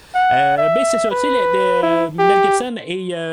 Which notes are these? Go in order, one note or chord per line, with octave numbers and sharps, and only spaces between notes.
F#5
E5
B4
E4
G4